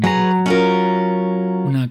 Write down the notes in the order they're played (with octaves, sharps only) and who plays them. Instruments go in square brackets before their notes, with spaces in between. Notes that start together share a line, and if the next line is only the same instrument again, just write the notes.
[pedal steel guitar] F#3 A#5 [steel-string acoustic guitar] G#4 B4
[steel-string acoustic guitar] C#4 F4 A#4